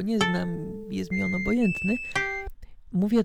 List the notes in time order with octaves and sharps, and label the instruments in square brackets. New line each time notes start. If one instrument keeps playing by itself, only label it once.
[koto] A4
[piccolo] C7
E7
[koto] G4 [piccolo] C7